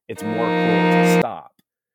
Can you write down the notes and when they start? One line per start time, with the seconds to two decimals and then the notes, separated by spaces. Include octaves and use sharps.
0.20 F3 A#3 D#4